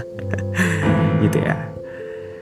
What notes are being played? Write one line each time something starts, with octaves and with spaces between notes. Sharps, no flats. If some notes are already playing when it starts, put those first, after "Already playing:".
G2
G#1 A2 E3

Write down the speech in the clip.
gitu ya